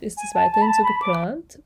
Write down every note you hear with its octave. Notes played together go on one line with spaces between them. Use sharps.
G#5
A5
A5
B5
A5
B5
D6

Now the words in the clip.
Ist es weiterhin so geplant?